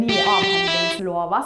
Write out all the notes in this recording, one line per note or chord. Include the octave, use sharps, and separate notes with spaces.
G4
G4
G4
E4